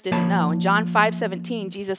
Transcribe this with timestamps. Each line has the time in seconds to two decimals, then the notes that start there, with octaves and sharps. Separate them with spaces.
0.11 F3 A#3 C#5 A5 B5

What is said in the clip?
didn't know. In John 5 17, Jesus